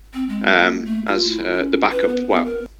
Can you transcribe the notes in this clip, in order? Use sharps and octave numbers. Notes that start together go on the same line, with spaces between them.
C4
G#3
A#3
A3
F4
E4
C#4
B4
B3
B3
A#4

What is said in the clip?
um, as uh, the backup. Well,